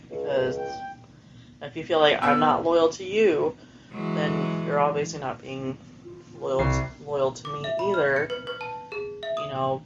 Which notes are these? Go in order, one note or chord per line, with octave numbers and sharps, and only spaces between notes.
C#2
G5
B3 E6
E3 F#3 G#3
F4
C2 C7
D6
E5
B5
F6
C#7
B4
B4
A5
G#4
E5
D#6